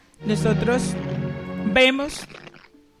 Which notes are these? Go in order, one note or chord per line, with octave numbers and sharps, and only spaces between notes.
D#2 D#3 F#3 A#4
D#2 C#3 F#3
F#2 F#3 C#5